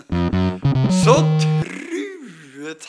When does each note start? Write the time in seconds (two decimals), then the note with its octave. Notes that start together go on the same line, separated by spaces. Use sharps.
0.12 F2
0.33 F#2
0.65 C#3
0.75 C3
0.84 G#3
0.89 F#3
1.03 D#3
1.17 D#3